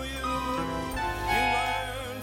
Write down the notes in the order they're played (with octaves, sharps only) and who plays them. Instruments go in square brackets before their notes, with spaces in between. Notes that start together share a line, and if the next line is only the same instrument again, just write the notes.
[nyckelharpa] C4 B5 [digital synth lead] D#6
[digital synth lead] E3
[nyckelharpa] F4 F#5 [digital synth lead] A5
[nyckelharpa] F5 [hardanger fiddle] F#5 G#5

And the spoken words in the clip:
you. You learn